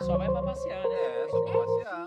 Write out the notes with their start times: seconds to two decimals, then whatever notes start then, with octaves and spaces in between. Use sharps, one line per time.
0.01 C#2 C3 D#3 F#3 C5
0.15 C#5
0.29 C5
0.42 C#5
0.57 C5
0.71 C#5
0.84 A#4 C5
1.29 C#5
1.33 G#2 E3 A#4 C5
1.55 A#4 C5
1.68 A#4